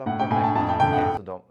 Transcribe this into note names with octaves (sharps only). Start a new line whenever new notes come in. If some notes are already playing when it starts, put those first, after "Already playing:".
A2 F#5
G5
A2 G#5
A5
F2 A5
G5
D3 G5
F#5